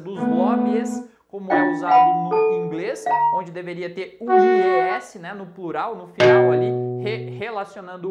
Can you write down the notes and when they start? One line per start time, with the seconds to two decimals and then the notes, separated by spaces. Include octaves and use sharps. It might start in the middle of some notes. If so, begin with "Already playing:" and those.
0.16 A3 B3
1.50 D4 F4 D#5 F5 G5
1.88 F5 F#5 G#5 B5
2.31 A4 A5
3.06 F5 A#5
4.29 F#4
6.20 B2